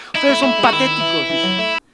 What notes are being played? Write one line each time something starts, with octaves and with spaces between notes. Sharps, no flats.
D#4 E4
A3
A3 E4
G#3
F#4
D#3 E4
E3
E3
F#3
A3